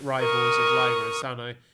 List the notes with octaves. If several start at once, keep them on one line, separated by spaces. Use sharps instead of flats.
A#4 C#6 D#6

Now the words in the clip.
rivals of Liger and Sano,